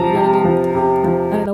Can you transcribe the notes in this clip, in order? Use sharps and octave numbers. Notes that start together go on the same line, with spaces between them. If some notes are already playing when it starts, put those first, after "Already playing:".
Already playing: C3 F3 A5 A#5
C3
F3
C3
F3